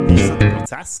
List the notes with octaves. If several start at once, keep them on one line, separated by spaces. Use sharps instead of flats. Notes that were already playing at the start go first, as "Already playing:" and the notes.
Already playing: C#3 F3 A#3
F2
G2
G#2